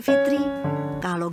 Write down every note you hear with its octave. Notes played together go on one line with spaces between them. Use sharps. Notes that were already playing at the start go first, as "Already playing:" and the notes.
C#4 C#5
C#4
D3